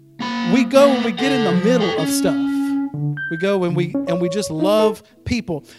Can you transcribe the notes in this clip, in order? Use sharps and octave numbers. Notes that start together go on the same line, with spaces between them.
A#3 B5
A#3 B3
A4 F#5
F3
A4 G5
C#4
D3
G6
D3
C#4
C#5
D#4
A4